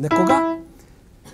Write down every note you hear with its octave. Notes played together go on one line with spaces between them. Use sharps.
E4
E4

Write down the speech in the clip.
nekoga,